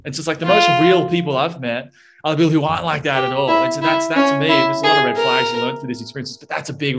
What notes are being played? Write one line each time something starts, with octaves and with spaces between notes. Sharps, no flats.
F4
G4
E4
E4
C#4
E4
G#4
A#4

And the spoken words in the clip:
And so it's like the most real people I've met are the people who aren't like that at all. And so that's that to me. There's a lot of red flags you learn through these experiences, but that's a big